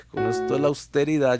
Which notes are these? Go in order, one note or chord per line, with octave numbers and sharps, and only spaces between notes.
A2 F#4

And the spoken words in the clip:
con esto de la austeridad